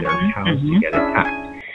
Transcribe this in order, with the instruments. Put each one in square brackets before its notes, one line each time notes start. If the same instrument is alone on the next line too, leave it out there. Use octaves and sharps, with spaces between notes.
[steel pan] C#5 G#5 C#6
C#4 D4 E4 G#4 E5
G#5